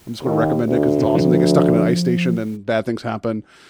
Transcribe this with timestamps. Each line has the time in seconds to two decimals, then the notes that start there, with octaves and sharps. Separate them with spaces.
0.21 D#2
0.66 D2
1.17 F3